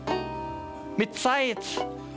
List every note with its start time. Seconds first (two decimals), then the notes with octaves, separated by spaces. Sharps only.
0.07 A3 D#4 F#4 A#5
1.57 G3
1.77 B4 F#5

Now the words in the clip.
mit Zeit,